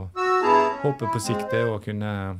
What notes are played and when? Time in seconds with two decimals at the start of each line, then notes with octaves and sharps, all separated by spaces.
0.17 F#4 E6
0.42 G2 B3 E4 G#4 A5 A#5
0.68 C#4
1.00 E4
1.23 G#3 C4
1.48 C5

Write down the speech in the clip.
Og håpet på sikt er å kunne